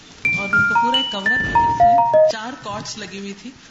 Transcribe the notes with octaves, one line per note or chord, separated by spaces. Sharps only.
D7
F6
A#5
F#7
A6
A#5
F5
A#5
D#5